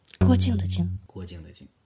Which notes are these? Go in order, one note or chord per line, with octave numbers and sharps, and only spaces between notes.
F#2